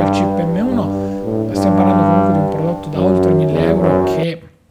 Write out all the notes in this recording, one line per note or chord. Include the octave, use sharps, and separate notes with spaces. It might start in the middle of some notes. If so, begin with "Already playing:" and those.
Already playing: G2
G2
A2
G2
F#2
E2
F#2